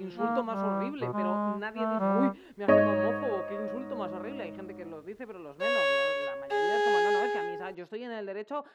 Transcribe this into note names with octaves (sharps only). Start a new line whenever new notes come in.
A#3
G3
B2
G#3
A3
G3
G#2 C#5 D#5
C#5
G#4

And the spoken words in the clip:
insulto mm. más horrible, pero nadie dice, uy, me has llamado homófobo, qué insulto más horrible. Hay gente que los dice, pero los menos. La mayoría es como, no, no, es que a mí, yo estoy en el derecho